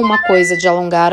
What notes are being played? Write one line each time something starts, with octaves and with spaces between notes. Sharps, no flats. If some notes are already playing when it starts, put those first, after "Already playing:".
C6
A6
F5
B6